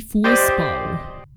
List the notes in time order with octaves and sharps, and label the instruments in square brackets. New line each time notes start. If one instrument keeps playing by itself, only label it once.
[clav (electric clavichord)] G4 C5 D5 D#5